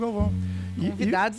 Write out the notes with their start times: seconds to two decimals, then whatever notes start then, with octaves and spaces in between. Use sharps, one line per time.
0.20 F#2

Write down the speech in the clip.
Galvão. Convidados